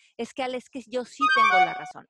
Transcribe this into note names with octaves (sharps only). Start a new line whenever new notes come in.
D#6
G6
C#6
D6
F#5